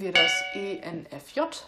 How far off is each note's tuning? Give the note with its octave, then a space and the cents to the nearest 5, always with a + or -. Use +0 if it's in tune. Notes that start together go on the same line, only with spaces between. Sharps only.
C#5 +35 F#5 +5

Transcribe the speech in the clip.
wir das ENFJ